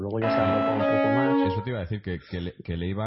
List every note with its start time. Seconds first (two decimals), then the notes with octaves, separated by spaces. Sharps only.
0.23 A2 C#3 E5
0.79 C#4 D#5
1.24 A#4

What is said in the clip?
Luego ya se ha Sí. arropado un poco más. Eso te iba a decir que, que, que